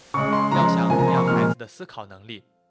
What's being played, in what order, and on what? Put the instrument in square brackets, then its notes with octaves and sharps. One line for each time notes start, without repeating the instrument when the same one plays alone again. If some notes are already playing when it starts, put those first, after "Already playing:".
[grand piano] C#3 G#3 C#6
C6
C#3 F3 G#3 A#5
C3 F3 A#3 G#5
A#5
C6
C#6
A#2 F3 G#3 F6